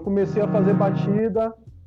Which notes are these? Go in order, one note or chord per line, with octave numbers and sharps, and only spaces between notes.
C3 D#3 F#3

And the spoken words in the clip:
comecei a fazer batida,